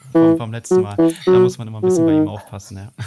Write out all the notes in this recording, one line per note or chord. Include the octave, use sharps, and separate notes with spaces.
E3
F#3
E3
F#3
F#3
E3
D#3